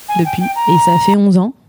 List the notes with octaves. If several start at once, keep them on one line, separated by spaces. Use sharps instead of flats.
G#5
G5
G5
A#5